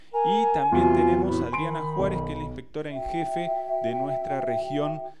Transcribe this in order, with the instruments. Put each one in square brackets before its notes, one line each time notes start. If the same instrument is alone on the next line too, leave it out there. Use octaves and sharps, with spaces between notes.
[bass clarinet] A#4 [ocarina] G#5
[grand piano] E2 C3 F#3 [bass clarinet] F4
[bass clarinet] A2 [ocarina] B5
[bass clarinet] D#3 [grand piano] G#5 C6 D7
[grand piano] B1
[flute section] F#4 E5 G5